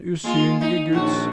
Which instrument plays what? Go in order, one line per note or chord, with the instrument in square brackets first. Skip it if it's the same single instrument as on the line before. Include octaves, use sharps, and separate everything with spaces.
[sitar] G#3 F4 [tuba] A#3
[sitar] D#4
[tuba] A#1 [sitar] D#2 F#4